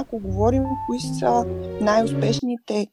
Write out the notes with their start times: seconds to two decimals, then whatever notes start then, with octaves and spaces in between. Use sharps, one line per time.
0.24 C2 G2
0.65 A5
1.00 D#3 C4
1.28 F2 F#4 C#5
1.60 A#4
1.95 C#3 C#4 D4